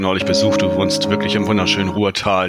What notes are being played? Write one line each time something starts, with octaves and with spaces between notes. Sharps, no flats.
G#2 C#4
D#3
D#3
G#2
D#3
D#3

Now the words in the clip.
neulich besucht. Du wohnst wirklich im wunderschönen Ruhrtal.